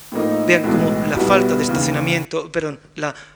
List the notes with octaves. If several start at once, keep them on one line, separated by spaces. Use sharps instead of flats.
A2 F3 A#3 D#4
B1 A2 E3 G#3
B1 B2 G3 B3 E4
D#2 C#3 E3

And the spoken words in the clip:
Vean cómo la falta de estacionamiento, perdón, la,